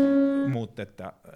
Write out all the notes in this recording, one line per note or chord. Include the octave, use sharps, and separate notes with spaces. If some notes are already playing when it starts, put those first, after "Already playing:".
Already playing: C#4